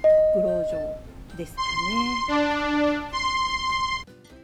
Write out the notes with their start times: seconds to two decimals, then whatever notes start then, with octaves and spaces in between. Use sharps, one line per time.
0.04 D#5
1.57 C6
2.28 D4
3.12 C6